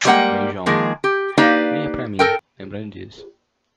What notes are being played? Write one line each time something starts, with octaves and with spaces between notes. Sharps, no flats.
G3 G#3 A#3 B4 F#5 G5
D#3 F3 G#3 A#3 G#4
G4
A#3 D#4 G4 B4 D5 F5
A4 A#4 G5